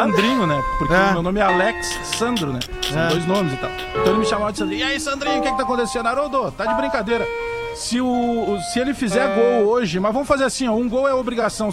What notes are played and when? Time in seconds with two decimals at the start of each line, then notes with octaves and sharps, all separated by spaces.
0.08 C5
1.48 F4 A5 A#6
2.72 F#4
3.95 B1 G#3 A4 C#5 C#6
4.58 D#4 F7
5.26 D#4 B4 D5 G5 D6
5.46 G5 C6
6.66 E5 A5 B5 D#6 F#6
7.09 A#4
8.14 F5
9.11 G3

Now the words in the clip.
Sandrinho, né? Porque É. o meu nome é Alex Sandro, né? São É. dois nomes e tal. Então ele me chamava de Sandrinho. E aí, Sandrinho, o que que tá acontecendo? Haroldo, tá de brincadeira. Se, o, o- se ele fizer gol hoje, mas vamos fazer assim, ó, um gol é obrigação.